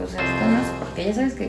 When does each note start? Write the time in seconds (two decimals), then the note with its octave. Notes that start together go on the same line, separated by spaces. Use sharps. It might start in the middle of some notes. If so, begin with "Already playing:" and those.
0.18 C2 F2 C4 F4 C5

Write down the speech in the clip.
O sea, esto no sé por qué, ya sabes que...